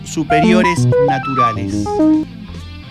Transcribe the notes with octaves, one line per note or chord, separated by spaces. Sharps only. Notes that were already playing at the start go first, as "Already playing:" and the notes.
F5
A3
B5
B2
B4
G5
E6
D6
G2
G#2
G#4
D#4